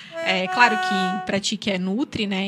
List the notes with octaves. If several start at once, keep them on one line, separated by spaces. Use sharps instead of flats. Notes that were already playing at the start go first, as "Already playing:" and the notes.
E4
F#4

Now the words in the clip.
é claro que para ti que é nutri, né?